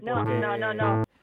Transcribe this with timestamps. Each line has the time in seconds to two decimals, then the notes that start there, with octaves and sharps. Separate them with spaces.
0.15 G#2
0.24 A2
0.81 A2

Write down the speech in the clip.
No, Porque... no, no, no.